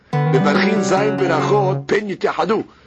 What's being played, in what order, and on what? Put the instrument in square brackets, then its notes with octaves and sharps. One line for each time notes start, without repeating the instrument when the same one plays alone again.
[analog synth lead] D3 [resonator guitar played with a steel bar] B3
[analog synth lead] D#3
[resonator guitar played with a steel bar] B3
[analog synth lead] G3
[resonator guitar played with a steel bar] F#3 [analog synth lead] G3
[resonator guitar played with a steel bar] F#3
[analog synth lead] C#3 [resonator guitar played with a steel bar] F#3
[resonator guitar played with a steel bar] F#3
C4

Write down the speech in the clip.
מברכים זין ברכות, פן יתייחדו.